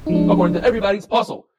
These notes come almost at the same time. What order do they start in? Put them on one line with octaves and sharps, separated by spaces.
D#4 F3 G#3 D4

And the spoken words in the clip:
According to everybody's puzzle.